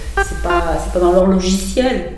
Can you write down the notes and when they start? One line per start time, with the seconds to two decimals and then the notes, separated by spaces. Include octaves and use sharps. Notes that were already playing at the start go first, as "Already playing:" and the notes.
0.17 G4
0.50 F4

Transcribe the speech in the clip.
c'est pas, c'est pas dans leur logiciel.